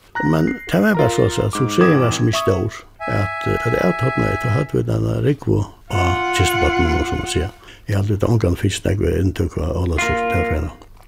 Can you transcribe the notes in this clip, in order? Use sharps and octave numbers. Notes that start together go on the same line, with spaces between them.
A#5 F#6 A#6
C7
F4 A#4 A#5
G#2 D6
G#1 E3 D6 D#6 G#6 E7
E5 C#6 D#6
E5 G#5
F4 F#5
A#3 F4